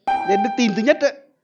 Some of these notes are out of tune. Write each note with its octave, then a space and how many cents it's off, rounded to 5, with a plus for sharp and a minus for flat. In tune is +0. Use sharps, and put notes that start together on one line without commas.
G5 +0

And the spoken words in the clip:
Nên đức tin thứ nhất đấy,